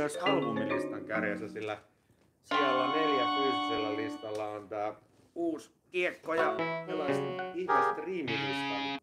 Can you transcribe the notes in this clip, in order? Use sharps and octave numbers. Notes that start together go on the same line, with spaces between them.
C5
D3 C#4 E4 G#4 A4 D5
C#6
C4 C5 C#5
D4 D#4 F4 F#4 C#5 D#5
F#3 A#3 D#4
G3 D4 F4 F#5 C#6 F#6
A2 E4 F#4 F#5
E3 E4
F#3
C#3 G3
F#5
C#3 G4 G#4 A#4
C#3